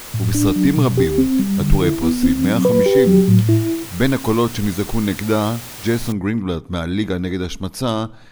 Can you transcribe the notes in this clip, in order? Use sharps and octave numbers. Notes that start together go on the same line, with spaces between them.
A2
D4
F#3
B2
G4
C4
G3
D3
E4
B3
C4
F#3
B4
G4
F#3
A2
E4